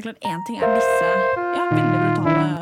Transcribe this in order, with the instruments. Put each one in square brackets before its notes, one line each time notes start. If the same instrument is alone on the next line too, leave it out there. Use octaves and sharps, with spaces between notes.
[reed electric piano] A#5
[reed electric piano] A#4 E5 F5 [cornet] C5
[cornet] F4
[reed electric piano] A#2 D#3 D#4
[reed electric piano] D#3 D4 [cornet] E4